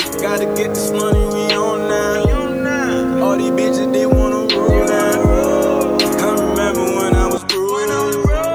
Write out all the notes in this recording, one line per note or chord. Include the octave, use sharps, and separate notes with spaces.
G#2 D#3 G#3
A#2 F3 C4
F3 G#3 C4 D#4 G4
A#2 F3 C4 G4